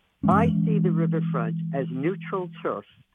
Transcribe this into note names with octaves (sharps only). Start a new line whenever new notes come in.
E3 G#3 C#4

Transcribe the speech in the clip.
I see the riverfront as neutral turf,